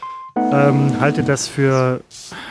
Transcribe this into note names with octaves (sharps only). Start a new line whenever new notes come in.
C6
A3 B3 D#4 F#5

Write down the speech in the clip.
Ähm, halte das für